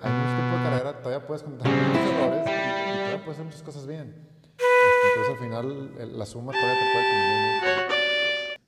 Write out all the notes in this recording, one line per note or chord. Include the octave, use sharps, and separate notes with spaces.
B2
C#3 F#3 G3 C4
E4
G3
B4
G4 A5
F#4 C#5
D5